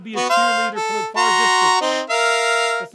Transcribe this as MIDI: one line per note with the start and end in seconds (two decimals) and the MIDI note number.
0.16 0.29 59
0.16 0.29 66
0.30 0.67 72
0.30 0.67 77
0.75 1.07 69
1.17 1.79 66
1.17 1.79 82
1.17 1.79 84
1.81 2.01 60
1.81 2.01 63
2.10 2.82 70
2.10 2.82 76
2.10 2.82 77